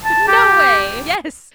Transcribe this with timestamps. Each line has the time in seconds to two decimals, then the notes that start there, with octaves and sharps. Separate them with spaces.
0.05 A5
0.28 G4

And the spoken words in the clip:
No way. yes.